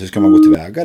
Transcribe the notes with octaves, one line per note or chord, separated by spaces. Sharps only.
D#4